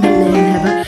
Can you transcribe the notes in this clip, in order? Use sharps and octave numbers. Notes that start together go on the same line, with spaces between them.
G2 D4 F4
F3
D#4 G4
G2
F4 G#4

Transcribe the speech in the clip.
de lijn hebben.